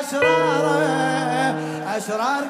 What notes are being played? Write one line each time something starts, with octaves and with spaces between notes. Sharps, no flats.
D#3 B4